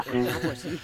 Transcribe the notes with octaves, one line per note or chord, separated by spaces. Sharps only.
B2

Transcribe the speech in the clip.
Ah, pues